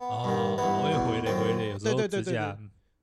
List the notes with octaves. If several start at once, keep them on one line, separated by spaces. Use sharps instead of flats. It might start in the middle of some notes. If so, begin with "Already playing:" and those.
Already playing: B3
G2 D#3
G2 E3 B3
E2 B2
F#2 D#3 C4